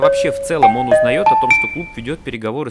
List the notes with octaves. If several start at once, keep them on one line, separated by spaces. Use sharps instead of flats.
C#5
G5
D#5
A5
D7